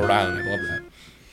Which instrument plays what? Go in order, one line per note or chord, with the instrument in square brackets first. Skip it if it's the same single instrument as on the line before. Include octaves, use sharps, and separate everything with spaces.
[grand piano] F4 [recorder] F#6
[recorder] F#6
A6
G#6